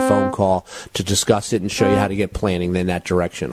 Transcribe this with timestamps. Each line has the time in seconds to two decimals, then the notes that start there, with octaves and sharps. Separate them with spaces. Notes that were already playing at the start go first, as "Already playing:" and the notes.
Already playing: C4
1.79 C4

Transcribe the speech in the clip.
phone call to discuss it and show you how to get planning in that direction.